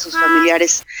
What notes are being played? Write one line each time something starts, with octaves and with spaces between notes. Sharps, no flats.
E4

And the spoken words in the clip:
sus familiares